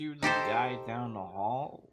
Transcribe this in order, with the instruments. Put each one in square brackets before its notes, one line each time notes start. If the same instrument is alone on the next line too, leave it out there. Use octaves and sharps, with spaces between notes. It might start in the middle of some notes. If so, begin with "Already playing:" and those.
[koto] D#4 G4 A4 C5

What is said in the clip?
you the guy down the hall?